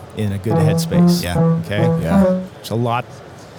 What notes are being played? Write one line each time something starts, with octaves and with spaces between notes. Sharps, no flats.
E3
D#3
E3
F3
E3
E3
G3
F#3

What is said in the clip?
in a good headspace. Yeah. Okay. yeah. It's a lot.